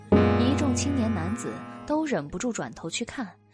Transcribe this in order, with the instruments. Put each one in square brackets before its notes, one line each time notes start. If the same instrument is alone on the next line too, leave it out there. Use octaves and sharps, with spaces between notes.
[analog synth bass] F#2 [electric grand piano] A#2 B3 [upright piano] G#3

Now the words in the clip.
一众青年男子都忍不住转头去看，